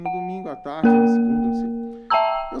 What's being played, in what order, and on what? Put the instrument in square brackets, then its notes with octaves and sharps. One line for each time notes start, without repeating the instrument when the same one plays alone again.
[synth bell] F#5
A#3 A#4 G5
E5 G5 A5 A#5 E6